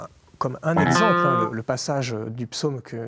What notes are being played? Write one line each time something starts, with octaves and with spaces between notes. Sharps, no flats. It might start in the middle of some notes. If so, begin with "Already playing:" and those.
F#2
E2
F3